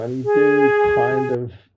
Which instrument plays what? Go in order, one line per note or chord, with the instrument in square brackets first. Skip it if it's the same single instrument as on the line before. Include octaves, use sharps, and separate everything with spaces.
[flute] G#4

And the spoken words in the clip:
and you do kind of